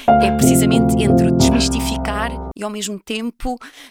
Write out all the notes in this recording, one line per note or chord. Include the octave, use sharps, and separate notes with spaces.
D2 F5
C3 F3
D2
C3 F3
C2